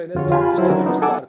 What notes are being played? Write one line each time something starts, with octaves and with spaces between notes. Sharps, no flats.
F2 D3 F4 F#4 G#4 C#5
F4 G4 G#5 A5 B5
F#3 G3 E4 F#4 C5 C#5
D#3 F#3 C#4 D4 F4 A#4
B3 D4 D#4
A4 F#5 G#5 A5 D6 E6